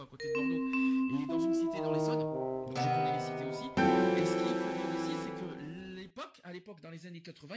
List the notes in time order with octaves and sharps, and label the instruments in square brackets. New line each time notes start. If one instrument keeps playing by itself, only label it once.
[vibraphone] A#4
C4
C4
[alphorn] E4
D#3
C3
[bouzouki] C3 D#3 B3
[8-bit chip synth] E3 [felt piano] F#3 F4 [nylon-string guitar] C4 [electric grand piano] A4 G5 G6